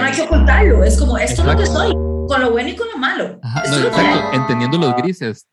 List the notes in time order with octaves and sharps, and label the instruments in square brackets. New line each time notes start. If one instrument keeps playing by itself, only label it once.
[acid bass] C2
D#2
[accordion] A3 [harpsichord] F5
[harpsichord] G2 C#3 E4
G#4
[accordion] B2 B3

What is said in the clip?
no hay que ocultarlo, es como, esto es lo que soy, con lo bueno y con lo malo. exacto, entendiendo los grises,